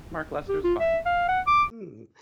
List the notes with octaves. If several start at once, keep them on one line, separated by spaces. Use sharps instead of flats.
G4
F4
E5
F5
F#5
D6